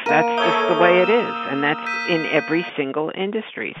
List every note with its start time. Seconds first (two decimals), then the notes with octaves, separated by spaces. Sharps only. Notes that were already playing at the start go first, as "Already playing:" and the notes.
0.06 A#3 A#4 D#7
0.37 A4 C#5 E5 D#6 G6 G7
0.98 E6
1.86 G6 B6 D#7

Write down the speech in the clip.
That's just the way it is, and that's in every single industry.